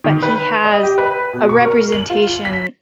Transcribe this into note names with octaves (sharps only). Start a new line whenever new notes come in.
D#3
B4
D#5
G4
B4
B2
C#6
A#4
F#7
F4
F#7
B6